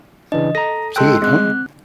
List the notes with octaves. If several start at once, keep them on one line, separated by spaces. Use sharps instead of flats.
C#3 E3 D4 D#5
A4 A#5 A#6
G#3 A4 G5 C6 E6 F#6
G#3 C4 F#6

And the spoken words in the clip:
Sí, ¿no?